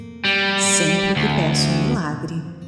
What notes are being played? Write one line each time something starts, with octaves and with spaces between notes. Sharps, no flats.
G3
D2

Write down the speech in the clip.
Sempre que peço um milagre,